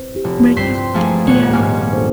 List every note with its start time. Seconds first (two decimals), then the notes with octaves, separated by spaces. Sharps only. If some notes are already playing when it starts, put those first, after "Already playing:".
0.24 F1
0.56 G2 C4 C6 B6 C7
0.94 F3 A3 A#3 G#4
1.25 D#1 C#5 F#5
1.53 G#2 A#3 C#4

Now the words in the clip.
banyak yang